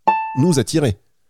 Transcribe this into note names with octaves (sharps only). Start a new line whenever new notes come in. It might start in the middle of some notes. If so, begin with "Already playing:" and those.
A5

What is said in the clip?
nous attirer.